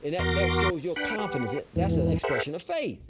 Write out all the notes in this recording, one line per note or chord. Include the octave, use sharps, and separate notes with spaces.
E2 F#4 A#4 C6 D6 A#6
D4 B4 F#5 G5 B5
G4 B4 F#5
E2 G#2 E3
G#4 A#4 C5 E5 F#5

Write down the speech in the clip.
And that that shows your confidence. That's an expression of faith.